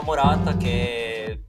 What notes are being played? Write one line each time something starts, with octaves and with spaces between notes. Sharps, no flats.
G#1 F#2 F3 G3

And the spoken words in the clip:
Morata, che